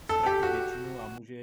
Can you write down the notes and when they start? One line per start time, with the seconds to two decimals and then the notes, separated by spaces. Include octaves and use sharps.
0.09 A4
0.26 G4
0.43 F#4